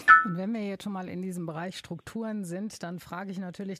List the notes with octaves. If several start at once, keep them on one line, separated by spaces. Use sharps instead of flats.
E6 F#6 A6